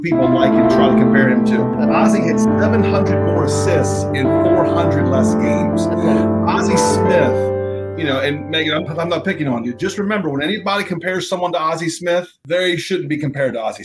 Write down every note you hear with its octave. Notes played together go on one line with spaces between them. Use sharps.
B2 E4
B2 F4
E4
A3 F4
E4
B2
F4
A3 G4
A3
B2
B2
B2
A3
B2
A3
D4
A3 E4
A3
B2
A3
G2
G2
G3
D3
G2 D4
D3
D3
G2
G3
G3
G2
G2
D3 E4
F4
D3
E4
G2
G2
G2
F3
A3
G2
F3 D4
F3
F3 E4
F3
A3 E4
G2
F3
G2
G4
A3 F4
B4
G2 A4
G2 A4
G2 C5
G3 C5